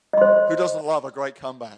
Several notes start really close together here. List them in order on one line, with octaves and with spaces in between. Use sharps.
D#5 C6 C5